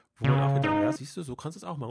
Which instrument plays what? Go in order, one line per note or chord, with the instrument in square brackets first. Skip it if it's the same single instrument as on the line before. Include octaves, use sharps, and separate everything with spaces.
[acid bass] C#3
D#4